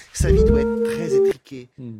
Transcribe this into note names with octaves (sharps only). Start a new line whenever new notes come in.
D#3
F3 G4
G3 A4
A3 A#4
A#4
G4